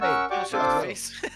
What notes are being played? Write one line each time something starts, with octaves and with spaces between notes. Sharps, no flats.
C#4 A#4 F#5 C#6 E6
F#4 G4 D5 G5 C#6 D6
C4 D4 F4 A4 C5 D6